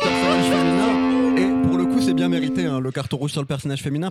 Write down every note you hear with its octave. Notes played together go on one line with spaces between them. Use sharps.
C4 A4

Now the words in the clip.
personnage féminin. Et pour le coup, c'est bien mérité, hein, le carton rouge sur le personnage féminin,